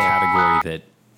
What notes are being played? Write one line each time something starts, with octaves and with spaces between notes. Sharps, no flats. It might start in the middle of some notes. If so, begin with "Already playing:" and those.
Already playing: G#5 B5 E6 B6 C#7
A#5 D#6 F#6